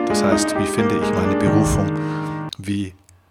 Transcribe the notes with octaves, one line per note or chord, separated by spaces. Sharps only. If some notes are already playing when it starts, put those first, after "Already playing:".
Already playing: A#3 D4 F4
G#3
D#4
G4
A#3
G#3
D4
D#3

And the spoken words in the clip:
Das heißt, wie finde ich meine Berufung? Wie